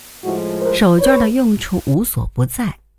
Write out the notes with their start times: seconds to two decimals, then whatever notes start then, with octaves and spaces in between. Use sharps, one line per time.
0.23 A2 F3 G#3 E4 F#4
0.61 A#4 C5
1.00 B4 C#5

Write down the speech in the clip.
手绢的用处无所不在：